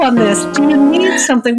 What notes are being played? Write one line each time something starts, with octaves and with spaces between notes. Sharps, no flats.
G1 E2 G2 F3 D#4
G#3 C#4 D4
B3 E4